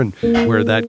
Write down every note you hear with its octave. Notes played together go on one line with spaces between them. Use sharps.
A#3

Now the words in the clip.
and where that